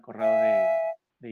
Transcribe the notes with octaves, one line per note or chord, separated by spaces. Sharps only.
E5 F5 G#5